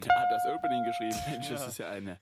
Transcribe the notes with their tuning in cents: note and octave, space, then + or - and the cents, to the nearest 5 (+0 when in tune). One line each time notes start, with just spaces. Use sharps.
F5 +45
F5 +10